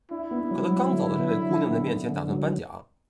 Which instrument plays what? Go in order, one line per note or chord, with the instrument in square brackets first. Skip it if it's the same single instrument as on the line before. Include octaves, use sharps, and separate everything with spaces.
[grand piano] D4 [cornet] E4
[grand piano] B3
F#3
F#3
D3
D3
D3
D3
B3
D3
D3
F#3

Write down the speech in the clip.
可他刚走到这位姑娘的面前，打算颁奖，